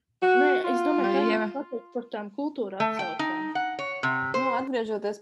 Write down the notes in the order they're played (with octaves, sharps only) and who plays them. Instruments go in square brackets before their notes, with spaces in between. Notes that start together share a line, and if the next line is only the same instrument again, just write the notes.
[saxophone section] F#4
F4
[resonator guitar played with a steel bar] A3
G5
D#4
F#5
C#5
C3
C5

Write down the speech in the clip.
Nē, es domāju, ka tas pateikt par tām kultūra atsaucēm. Nu, atgriežoties